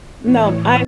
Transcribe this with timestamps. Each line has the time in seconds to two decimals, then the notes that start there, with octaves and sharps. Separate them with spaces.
0.22 A2 E3 C#5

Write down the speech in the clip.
no. I,